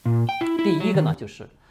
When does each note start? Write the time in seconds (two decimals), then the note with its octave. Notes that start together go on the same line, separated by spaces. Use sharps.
0.06 A#2
0.29 G5
0.41 E4
0.59 E4
0.80 F#3
0.95 D#3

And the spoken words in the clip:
第一个呢，就是